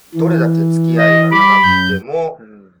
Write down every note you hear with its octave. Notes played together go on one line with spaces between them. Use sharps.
E3
D#5
G3 B5 D6
F#2 G6